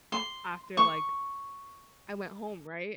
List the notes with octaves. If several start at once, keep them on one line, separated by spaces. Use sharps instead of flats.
C6
C#6